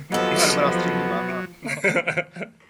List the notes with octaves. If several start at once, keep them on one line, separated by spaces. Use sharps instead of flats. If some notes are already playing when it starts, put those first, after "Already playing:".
D#2 F3 F#3 B3 A4